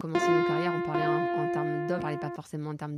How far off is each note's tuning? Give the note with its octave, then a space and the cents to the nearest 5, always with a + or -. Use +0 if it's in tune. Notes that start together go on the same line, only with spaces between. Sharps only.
F4 +0
F4 -5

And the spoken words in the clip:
commençait nos carrières, on parlait en, en termes d'hommes, on parlait pas forcément en termes